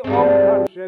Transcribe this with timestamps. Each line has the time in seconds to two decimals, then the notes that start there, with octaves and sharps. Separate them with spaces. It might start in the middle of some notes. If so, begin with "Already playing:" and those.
0.04 C4
0.07 G#2
0.10 G3
0.13 F3